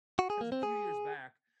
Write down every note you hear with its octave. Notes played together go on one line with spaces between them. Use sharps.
F#4
G#4
A#3
C4
G#4